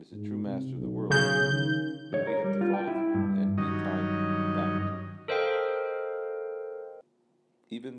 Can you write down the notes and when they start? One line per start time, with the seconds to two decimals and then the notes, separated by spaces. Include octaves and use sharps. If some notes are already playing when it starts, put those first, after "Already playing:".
0.13 G#2
0.45 C3
0.76 B1
1.10 B1 C#3 G6
1.52 D#3
2.14 C#5
2.27 A#4
2.44 G3
2.61 F4
2.74 G5
2.88 E4
3.14 G2
3.58 G2 D#3 F#3 C#4 D#4 D#5
5.28 A4 A#4 C5 D#5 F5 G5